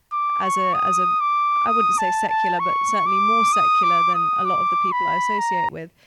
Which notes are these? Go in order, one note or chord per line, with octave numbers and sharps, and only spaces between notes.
D6
C#6
D#6
D6
D#6
A5
A5
C#6
D6
D#6
D6
D#6
D6
B5
A#5